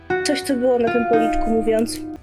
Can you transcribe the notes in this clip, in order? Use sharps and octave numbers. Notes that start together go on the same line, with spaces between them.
F#4
F4
D#4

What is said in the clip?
coś, co było na tym policzku, mówiąc